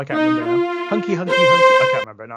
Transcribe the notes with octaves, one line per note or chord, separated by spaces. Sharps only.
D#4
F4
C5